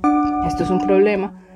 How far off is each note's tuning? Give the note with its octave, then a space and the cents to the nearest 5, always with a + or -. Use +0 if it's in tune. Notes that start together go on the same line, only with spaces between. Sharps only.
D4 +15 F#5 +0 D6 +25